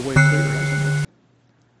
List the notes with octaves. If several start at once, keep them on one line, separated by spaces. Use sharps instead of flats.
D3 F#6 C7 C#7